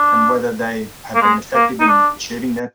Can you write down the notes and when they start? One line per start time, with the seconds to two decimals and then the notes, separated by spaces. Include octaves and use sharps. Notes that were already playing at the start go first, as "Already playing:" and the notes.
Already playing: D4
1.15 A#3
1.22 G#3
1.55 A#3
1.81 D#4
1.88 D4